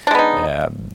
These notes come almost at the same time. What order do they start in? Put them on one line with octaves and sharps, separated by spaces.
D4 G#3 B3 D#4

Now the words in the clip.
eh,